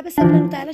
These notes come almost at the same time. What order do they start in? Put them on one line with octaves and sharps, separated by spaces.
D4 F3 E3